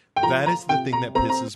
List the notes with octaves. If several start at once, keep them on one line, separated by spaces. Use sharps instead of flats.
G5
F3 A#5
A#5
C3 G5
A#5
C4 A#5
A#5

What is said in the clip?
That is the thing that pisses